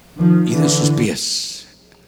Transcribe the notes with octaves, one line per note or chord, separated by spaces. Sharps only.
D#3 F3
D3 E3